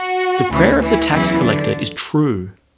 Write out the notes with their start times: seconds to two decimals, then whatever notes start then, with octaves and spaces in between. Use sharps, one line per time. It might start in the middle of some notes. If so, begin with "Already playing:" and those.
Already playing: F#4
0.49 D2 C#3 E3
0.81 E3 E4
1.11 E2 C#3 E3 F#3 E4
1.43 D3 D4